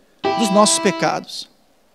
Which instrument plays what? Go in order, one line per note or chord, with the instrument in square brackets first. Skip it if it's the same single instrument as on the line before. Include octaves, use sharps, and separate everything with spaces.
[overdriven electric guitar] E4 [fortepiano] G4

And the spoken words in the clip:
Dos nossos pecados,